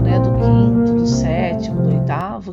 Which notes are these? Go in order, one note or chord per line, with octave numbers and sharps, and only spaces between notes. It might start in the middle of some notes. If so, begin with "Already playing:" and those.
Already playing: C2 A#2
C4
C2 A#2 A#3
A#3
C2 C3
A3
C2 C3 F3